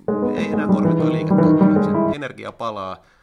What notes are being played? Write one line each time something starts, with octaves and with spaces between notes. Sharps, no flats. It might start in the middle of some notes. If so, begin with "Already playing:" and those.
G#3
B3
G#3
G#3
G3
E3
D#3
G3
E3
D#3
G3
G#3
E4